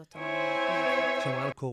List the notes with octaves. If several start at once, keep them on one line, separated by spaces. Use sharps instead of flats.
C4 E4 C5 C#5 E5 G#5